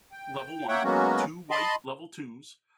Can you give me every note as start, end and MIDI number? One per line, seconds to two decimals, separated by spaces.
0.12 0.67 79
0.68 0.83 58
0.68 0.83 73
0.68 0.83 76
0.68 0.83 78
0.68 0.83 79
0.83 1.24 54
0.83 1.24 56
0.83 1.24 58
0.83 1.24 59
0.83 1.24 61
0.83 1.24 66
1.51 1.75 75
1.51 1.75 81
1.51 1.75 83
1.51 1.75 84